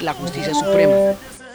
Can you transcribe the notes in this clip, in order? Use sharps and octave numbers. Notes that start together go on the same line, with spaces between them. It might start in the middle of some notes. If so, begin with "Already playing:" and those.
F3
C#3
G3
D4
G3